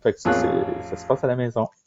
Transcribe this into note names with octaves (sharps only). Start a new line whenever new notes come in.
A1 F2 F4 G#4 C#5 F#6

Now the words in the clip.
Fait que c'est- ça se passe à la maison.